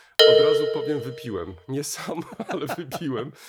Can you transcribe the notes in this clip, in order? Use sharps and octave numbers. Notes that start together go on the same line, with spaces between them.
A4 A#4 D#5